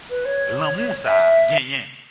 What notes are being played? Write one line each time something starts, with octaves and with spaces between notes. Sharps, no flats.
B4
C#5
E5